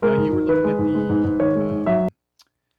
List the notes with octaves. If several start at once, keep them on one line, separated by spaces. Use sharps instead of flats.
G#3 A#4
G#2
G#2
D#3 B4
G#3
G#2
G#3
G#2
G#2
D#3 C#5
G#3
G#2
F#3 E5